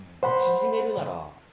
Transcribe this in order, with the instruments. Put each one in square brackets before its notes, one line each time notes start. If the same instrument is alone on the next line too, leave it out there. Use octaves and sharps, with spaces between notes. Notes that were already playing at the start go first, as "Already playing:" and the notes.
[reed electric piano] C5 F#5 B5 C6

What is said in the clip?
まあ、縮めるなら